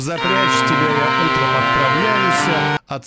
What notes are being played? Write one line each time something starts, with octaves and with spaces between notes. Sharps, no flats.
C3 A#4
A#4
A#2
A#3
C3 A#3
A#4
G4
A#2
F4
A#3
C3 F4
F4
D3 G3
A#4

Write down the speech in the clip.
запрячь тебя, я утром отправляюсь от